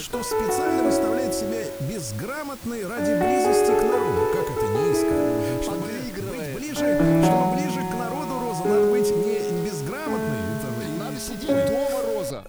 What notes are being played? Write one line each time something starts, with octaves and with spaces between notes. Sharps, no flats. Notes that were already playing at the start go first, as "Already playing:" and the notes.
B4
A4
F#4
E4
C#4
D4
F#4
G#4
A4
B4
A4
B4
A4
G#4
E4
D4
D4
E3
F#3
G#3
A3
C#4